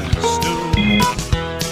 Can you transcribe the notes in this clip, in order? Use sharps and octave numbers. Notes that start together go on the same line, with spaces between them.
A#4
G#3
B4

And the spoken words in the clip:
stool.